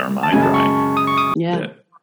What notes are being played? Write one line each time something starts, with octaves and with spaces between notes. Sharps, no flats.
A5
F#2 C#3 G#3 G#5
A5
C#6
D#6
C#6
D#6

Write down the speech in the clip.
our mind right. Yeah, that,